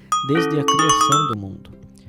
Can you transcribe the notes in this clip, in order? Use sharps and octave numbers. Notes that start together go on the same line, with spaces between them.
D#6
C#4 E4 A4
C#6
D#4 A4 D#6
C#6
D#6
E6